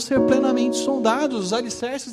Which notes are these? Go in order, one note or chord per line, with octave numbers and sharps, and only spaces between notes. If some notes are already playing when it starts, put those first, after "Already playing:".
A#3 D#4 F#4 C#5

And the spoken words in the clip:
ser plenamente sondados, os alicerces